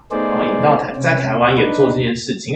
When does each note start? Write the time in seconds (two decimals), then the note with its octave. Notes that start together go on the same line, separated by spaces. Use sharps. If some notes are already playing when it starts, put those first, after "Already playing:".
0.11 A3 B3 D#4 G#4 C5 D5
0.96 C3 C#4
1.57 D4 D#4 B4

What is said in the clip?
然后引到台在台湾也做这件事情。